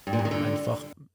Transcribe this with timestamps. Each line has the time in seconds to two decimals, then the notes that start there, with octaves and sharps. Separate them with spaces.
0.07 G2
0.13 A#2
0.19 G2
0.25 D#3
0.31 D3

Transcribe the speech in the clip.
um einfach